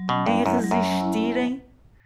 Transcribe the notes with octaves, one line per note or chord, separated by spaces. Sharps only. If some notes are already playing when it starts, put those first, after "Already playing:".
Already playing: F#3
B2 C#4
G2 E4
F#2 F#3
F#3
F#2
C#4
E4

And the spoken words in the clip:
em resistirem